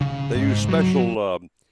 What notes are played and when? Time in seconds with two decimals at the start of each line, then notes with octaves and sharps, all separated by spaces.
0.01 C#3
0.35 G#2
0.69 F#3